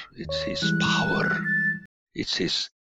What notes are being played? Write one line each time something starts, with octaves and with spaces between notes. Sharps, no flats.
D#2 C#5
E3 G3 G#3 F#6
A6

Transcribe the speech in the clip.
It's His power. It's His